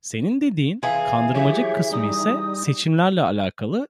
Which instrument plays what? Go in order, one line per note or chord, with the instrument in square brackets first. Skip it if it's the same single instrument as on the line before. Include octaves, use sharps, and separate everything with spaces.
[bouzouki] E3 G#4 [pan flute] F5
[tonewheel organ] F#3 G4 C#5 [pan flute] E5
[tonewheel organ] G3 D#4 [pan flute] D#6